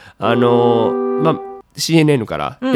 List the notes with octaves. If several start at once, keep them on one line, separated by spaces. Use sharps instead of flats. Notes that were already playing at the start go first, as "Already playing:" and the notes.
B3 G4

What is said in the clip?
あのまあ CNN から、うん。